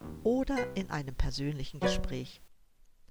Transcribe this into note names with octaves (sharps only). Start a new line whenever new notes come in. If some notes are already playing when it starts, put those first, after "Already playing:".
A1 D#2
C2 B4 B5 C7
F#3 F#4 B4 D5 G#6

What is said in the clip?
oder in einem persönlichen Gespräch.